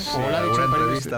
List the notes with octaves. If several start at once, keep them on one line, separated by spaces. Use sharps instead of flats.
D4
E5
D5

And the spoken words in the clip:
Sí, o alguna periodista.